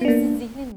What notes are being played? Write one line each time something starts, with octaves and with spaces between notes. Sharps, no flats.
A#3 B3 D4